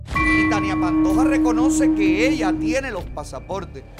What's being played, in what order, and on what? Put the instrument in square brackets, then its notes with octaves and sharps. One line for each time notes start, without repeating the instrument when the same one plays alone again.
[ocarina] D#4 [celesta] C#6 B6 D7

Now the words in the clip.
y Tania Pantoja reconoce que ella tiene los pasaportes.